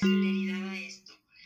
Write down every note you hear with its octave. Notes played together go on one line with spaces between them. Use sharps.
G3 F#4 F7